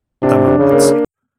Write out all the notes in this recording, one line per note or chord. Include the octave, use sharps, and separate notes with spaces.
C3 D4
D4
C#3
A#3